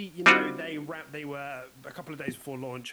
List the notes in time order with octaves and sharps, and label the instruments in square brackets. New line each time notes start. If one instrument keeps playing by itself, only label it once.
[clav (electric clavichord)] G3 C4 D4 D#4 F4 F#4